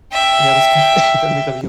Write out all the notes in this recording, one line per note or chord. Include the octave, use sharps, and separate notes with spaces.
E5 G5